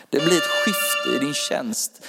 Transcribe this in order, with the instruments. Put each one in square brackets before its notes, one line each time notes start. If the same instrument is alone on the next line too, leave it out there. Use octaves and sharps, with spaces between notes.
[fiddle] D5 F6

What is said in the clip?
Det blir ett skifte i din tjänst.